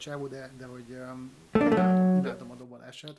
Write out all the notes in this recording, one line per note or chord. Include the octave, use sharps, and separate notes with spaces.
A3
D4
A#3
A3
F#3